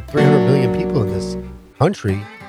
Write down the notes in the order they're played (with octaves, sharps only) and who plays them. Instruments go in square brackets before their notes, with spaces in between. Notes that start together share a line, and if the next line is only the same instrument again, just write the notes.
[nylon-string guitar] F#3 A#3 D4 F#4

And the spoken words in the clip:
300 million people in this country,